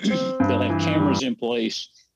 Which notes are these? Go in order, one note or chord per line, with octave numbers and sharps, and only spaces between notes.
C4
G2
E3
G3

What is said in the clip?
they'll have cameras in place